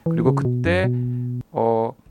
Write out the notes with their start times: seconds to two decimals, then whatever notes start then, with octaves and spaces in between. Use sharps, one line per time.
0.06 E3
0.26 C#3
0.45 B2
0.66 F#2
0.84 B2